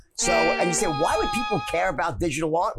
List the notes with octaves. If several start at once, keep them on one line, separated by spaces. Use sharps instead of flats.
A#3 G4
G#5 D#6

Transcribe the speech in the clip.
So, and you say, why would people care about digital art?